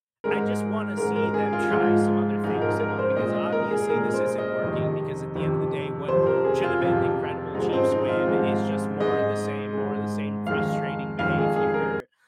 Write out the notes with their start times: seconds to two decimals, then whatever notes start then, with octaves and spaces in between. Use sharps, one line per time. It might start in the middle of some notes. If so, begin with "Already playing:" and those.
0.24 G#2 G#3 A#4
0.97 G#2 G#3 A#4
1.16 A#4
1.34 G#4
1.53 F4
1.70 G#2 F3 G#3 F4
2.44 G#2 F3 G#3 D#4
2.62 A#4
2.80 A#4
2.99 C5
3.17 A#2 G#3 D#5
3.35 D#5
3.52 A#4
3.71 G#4
3.90 A#2 G#3 A#4
4.14 C5
4.38 D#5
4.62 F2 C3 D#3 D#5
5.35 F2 C3 D#3
6.08 F2 C3 F3 C5
6.27 A#4
6.44 G#4
6.64 F4
6.81 F2 C3 F3 F4
7.55 G#2 F3 G#3 D#4
7.73 C4
7.91 D#4
8.09 F4
8.27 G#2 F3 G#3
9.00 G#2 G#3 D#5
9.73 G#2 G#3
10.46 F2 D#3 G#3 F5
11.19 F2 D#3 G#3 F5
11.38 G#4
11.56 G#4
11.74 A#4